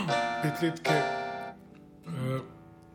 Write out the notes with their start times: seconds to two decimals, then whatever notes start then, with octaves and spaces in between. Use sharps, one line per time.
0.08 A#2 A#3 D4
0.85 C3 A#3 D4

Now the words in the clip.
petletke, eh,